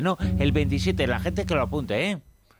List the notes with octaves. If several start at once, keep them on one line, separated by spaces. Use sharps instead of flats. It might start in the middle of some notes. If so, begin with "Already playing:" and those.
D2 G2 F#3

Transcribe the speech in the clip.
¿no? El 27, la gente que lo apunte, ¿eh?